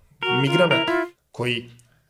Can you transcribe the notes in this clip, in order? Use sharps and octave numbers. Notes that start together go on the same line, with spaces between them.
F#4 A#4
F4 A#4
E4 A#4
E4 F4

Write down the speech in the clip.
migranata koji,